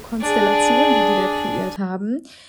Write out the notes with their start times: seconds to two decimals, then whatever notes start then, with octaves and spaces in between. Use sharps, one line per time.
0.21 D4 G#4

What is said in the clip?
Konstellationen, die die da kreiert haben,